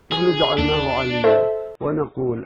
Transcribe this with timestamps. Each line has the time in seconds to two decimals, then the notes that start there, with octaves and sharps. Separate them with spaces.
0.12 G#4
0.58 D#2 D4
1.24 A4 C5 E5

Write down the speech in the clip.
نحن جعلناه عليا. ونقول